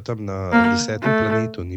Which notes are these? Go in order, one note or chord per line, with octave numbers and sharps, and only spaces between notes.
A#3
A3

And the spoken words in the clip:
tam na desetem planetu ni